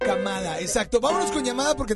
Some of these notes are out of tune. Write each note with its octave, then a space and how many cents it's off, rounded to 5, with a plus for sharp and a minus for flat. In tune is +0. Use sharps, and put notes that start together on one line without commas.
B3 +0 C5 +0
G3 +25 F5 +35 A5 +0